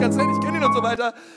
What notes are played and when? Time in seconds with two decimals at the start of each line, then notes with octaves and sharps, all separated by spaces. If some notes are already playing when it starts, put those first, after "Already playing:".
Already playing: G#2 E3 G#3 C#4
0.19 C6
0.65 C#6